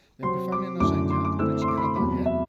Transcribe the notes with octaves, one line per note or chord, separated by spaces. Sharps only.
C3 F#3 C4 C6
D6
F#2 D3 A3 E4 D6
C6
D6
D3 A3 C4 E4 E6
C6
D6
B5
C6
E2 C3 F#3 B5
E5